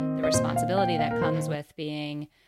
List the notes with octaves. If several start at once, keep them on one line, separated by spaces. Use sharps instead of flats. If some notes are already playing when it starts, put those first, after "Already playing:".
Already playing: D#3 C4 D#5
D#5
A#2 C5
F5
A#3 G5
F5
A#4
D#3 C5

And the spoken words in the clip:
the responsibility that comes with being